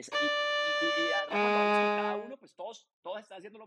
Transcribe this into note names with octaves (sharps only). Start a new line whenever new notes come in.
D5
G#3